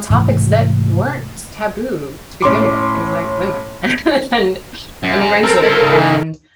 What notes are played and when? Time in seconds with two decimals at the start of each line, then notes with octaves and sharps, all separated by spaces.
0.10 G#2 C3 E3 A3
2.42 A2 C#4 C6 D6
5.03 F#2
5.20 G#5 A#5
5.43 C4 A4 A#4
5.63 E4 C5
5.81 C#3 D#4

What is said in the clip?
topics that weren't taboo to begin with, things like women and immigration and